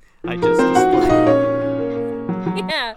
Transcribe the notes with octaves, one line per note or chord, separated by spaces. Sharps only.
F3
D#4 A#4
F3 C4 C5
D#4 F#4 F#5
D#4 F4 F5
A#2 D#4 D#5
C#4 C#5
C#4
C#4
A#3
A#3
A#3
F#3
F#3